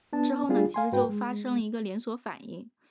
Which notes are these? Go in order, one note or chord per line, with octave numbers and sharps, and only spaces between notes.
B3 D4 A5
G3 D4 F4 G#4
F5 G#5 C6
G#2 F#4 B4 G5
G#3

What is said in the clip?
之后呢，其实就发生了一个连锁反应。